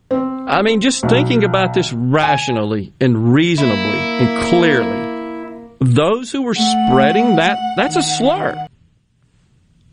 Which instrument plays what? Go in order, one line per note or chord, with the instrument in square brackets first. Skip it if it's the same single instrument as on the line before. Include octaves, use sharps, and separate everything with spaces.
[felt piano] C4
B1
G#5
[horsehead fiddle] A#3 [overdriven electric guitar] E4
[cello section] A3 [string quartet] F#5
[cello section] D#3